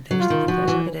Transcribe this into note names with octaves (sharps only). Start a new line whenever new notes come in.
F#3
F4
D#3
F3 F#4
E3